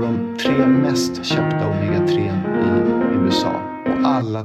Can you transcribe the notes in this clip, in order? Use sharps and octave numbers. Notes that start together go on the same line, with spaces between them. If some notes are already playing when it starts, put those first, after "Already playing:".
Already playing: A#3
C4
C4
F3
D#3
F3
G#3
A#3
G#3
F3
A#3
C4
D#4
C4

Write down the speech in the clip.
de tre mest köpta omega-3 i USA. Och alla